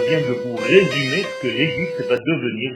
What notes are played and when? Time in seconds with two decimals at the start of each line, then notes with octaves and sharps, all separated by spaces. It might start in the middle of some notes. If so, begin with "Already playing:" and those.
Already playing: B4
0.58 C5
0.91 D#5
1.24 C5
1.56 B4